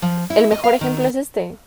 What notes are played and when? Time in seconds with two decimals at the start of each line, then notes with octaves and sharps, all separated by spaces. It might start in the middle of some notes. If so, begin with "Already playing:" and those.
0.02 F3
0.30 E4
0.52 D#5
0.64 F5
0.81 D#3